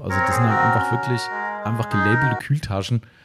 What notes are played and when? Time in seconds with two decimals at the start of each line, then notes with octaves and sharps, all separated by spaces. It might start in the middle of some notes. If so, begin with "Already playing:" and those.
0.09 C4 A#4 C#5
0.23 C#5
0.30 G#4 C5
0.40 F#4
0.49 A#4
0.70 C#4
1.00 F#4
1.30 G#3
1.61 G#3
1.91 D#4 G#4
2.11 A#4
2.22 F#4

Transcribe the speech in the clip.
Also, das sind halt einfach wirklich einfach gelabelte Kühltaschen.